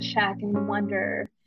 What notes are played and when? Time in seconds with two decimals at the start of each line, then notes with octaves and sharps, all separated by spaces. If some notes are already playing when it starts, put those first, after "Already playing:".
Already playing: A#2 F3 A#3 C#4
0.53 G#2 G#3 C#4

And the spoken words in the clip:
shack and wonder